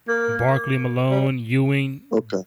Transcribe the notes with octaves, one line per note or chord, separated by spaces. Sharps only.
A#3
G3